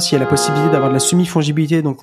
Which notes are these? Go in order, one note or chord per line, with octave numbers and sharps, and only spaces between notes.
B2 F#3 A#3 F4 G#4